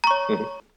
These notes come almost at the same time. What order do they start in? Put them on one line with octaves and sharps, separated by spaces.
A#5 C#6 C#5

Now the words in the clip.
Mhm.